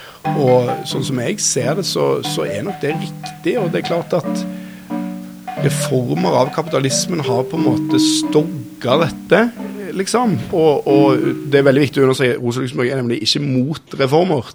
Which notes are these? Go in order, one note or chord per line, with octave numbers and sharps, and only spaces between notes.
D#3 G3 D4 G5
D#5
G5
D#3 G3 D4
D#3 F#3 A3 D4
D#3 G3 D4 F#5
D5
F#5
D#3 G3 D4 G5
F#5
D#3 G3 A#3 F#5
F#5
D#5
F#3 A3 D4
F#3 A#3 D4
F#5
D3 F#3 C4 D#5
D5
F#5
F#3 C4 G5
F#5
D#5
D#3 F#3 A#3 D5
G4
D3 G3 C4 D#4
D#4
F#3 C4 D4
G3 A#3 D4
G3 C4
F#3 A3 C4
D3 G3 D4 D#4
F#4
D#3 F#3 C4